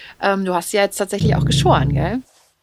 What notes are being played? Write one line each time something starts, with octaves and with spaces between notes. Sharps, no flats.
C2 A2 C#3 E3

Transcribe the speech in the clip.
ähm, du hast ja jetzt tatsächlich auch geschoren, gell?